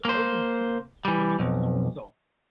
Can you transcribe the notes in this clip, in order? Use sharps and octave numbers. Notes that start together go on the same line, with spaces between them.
A#3 C5
E3 G3
B1 F2